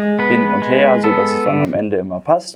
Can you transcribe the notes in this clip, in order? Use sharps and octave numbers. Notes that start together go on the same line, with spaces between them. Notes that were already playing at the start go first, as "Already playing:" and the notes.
Already playing: G#3
B3 B4
G#3
B3 A4
D3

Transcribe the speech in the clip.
hin und her, so dass es dann am Ende immer passt.